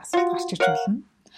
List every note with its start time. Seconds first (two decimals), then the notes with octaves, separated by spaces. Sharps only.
0.13 F4 F#4
0.60 A#4 C#5 F5 F#5